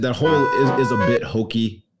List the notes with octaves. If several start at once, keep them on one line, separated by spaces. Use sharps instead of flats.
G2 B4
D#3 F#3 B3
C#5